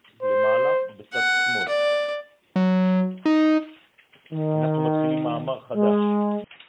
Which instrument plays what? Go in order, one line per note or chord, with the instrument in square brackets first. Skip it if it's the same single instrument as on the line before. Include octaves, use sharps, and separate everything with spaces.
[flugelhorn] C5
[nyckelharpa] F#5
D5
[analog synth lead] F#3
D#4
[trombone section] D#3
G#3